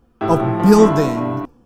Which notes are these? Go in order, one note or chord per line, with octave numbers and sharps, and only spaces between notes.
A2 E4 G4
F3
F3
G2 C4 E4
D3
G2